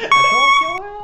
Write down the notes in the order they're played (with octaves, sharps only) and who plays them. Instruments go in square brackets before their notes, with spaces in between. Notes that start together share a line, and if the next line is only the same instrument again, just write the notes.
[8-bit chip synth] C#6